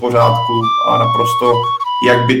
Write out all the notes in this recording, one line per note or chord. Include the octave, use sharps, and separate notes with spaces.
B5
D6
C#6
C#6
B5
C#6
C#6
B5